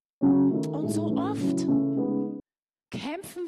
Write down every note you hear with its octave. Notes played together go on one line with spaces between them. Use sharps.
C#3 F#3 C#4
D#3 A3 D#4
A2 G#3 D#4
A2 E3 A3 C#4
C#3 F#3 C#4 E4
C#3 E3 A3 C#4
C#3 G#3 B3 D#4